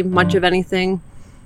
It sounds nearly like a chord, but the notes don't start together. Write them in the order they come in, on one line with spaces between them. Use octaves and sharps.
G2 F3 D3